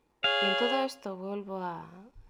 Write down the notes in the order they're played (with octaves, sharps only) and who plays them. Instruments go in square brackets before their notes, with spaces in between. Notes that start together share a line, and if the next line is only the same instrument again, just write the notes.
[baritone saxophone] G#4 [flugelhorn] C#5 [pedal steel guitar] F5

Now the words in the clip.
Y en todo esto vuelvo a,